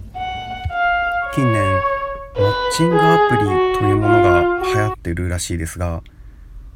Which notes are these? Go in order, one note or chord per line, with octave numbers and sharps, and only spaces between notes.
F#5
F5
C#5
B4
G#4
F#4
F4
F#4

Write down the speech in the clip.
近年マッチングアプリというものが流行ってるらしいですが